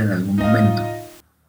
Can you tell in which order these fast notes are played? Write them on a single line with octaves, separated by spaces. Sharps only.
D#4 D#5 F5 F4